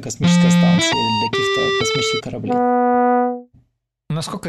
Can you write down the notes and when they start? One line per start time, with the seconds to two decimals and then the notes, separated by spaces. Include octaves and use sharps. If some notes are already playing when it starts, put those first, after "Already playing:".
0.24 F3
0.79 E4
0.93 A#5
1.34 G4
1.81 A4
2.49 B3